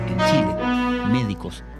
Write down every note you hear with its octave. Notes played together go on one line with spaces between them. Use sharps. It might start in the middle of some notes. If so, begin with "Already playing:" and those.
Already playing: A#2 F#3
D#4
B3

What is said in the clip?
en Chile. Médicos,